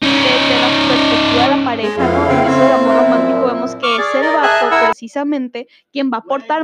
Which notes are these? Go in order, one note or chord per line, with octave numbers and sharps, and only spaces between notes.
C#4 D#4
G#3
F2 B3 E4 F5
C#3 C4
A3 C4
D#4 E4 A#4 B4
F#2 A#2 F3
C#6 D6 F6
G#4 D5
A#4 D5 D#5
G#4 E5 G#5 A5 F#6
E4 A#4 F#5 E6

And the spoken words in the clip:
desde la perspectiva de la pareja, ¿no? En eso del amor romántico vemos que es el vato precisamente quien va a aportar